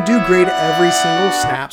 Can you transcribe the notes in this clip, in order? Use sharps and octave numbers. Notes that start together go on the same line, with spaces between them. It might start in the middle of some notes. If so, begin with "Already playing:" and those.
Already playing: B3 E4
C#5 E5
B3 E4 D5 F#5
B3 D4 F#4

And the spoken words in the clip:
do grade every single snap,